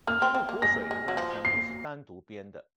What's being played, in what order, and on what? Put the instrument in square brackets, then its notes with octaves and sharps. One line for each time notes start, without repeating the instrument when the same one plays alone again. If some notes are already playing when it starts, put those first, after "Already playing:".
[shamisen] A#3 [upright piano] F6
[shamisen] C4
C4
A#3
[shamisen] G#3 [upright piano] A#6
[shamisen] G#3
F#3
F3
[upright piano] C7